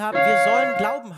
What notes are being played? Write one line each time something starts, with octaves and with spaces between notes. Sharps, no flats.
C#5 F5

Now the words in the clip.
habe, wir sollen Glauben